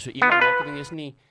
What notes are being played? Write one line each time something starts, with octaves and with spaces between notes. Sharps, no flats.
B3
F4
B4